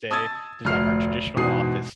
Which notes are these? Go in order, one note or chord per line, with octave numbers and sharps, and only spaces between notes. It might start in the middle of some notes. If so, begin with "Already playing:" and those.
A5 D#6 E6 G#6 A6
F1 D2 F6 C7
E2 G#2 B2 D#6 C7